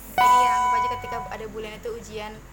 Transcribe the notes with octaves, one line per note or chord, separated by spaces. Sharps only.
F#5 B5